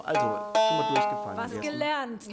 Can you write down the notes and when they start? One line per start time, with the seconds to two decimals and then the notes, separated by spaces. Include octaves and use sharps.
0.15 G#3
0.55 A3
0.96 G#3